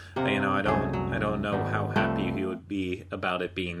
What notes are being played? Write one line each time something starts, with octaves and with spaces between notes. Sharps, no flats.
C3 A#3 C4 G4 F#5
C2 F#2 A3 G#4 C#5
F#3
G#1 B3 D#4 D5
C2 F3 A3 C4 B4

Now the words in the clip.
you know I don't I don't know how happy he would be about it being